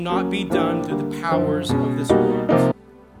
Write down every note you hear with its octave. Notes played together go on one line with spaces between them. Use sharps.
F#3 A#3 C#4
A2 F3 A#3 D4 G4
D3 G3 A#3
F#2 D3 F3
B2 G#3 C#4
B2 G3 A#3 D#4 F#4
C3 F3 A#3 D#4